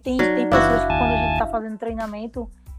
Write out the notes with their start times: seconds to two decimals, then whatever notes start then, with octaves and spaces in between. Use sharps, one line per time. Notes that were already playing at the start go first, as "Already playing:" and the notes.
0.19 F#3 D#4 D5
0.52 F#1 E3 D4 E4 F#4 E5 F5
0.90 D#2 G#5 A5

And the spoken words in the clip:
Tem, tem pessoas que quando a gente está fazendo treinamento,